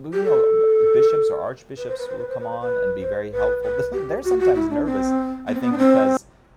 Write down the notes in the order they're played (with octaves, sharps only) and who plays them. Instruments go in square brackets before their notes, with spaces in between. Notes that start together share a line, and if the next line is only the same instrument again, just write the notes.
[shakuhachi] G4
A4
B4
C5
B4
C5
B4
C5
B4
C5
B4
C5
B4
B4
G4
F#4
F#4
E4
D4
C4
B3
C4
B3
D4
C4